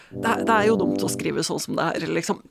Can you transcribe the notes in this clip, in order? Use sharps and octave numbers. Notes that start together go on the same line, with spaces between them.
G2 B2
B3 E4 B4 D5
B2
B3 D4 F4
B2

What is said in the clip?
det, er, det er jo dumt å skrive sånn som det er, liksom.